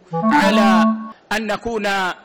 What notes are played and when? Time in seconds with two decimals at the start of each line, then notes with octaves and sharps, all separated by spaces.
0.13 E3
0.22 A3
0.32 D4
0.42 G3
0.52 A3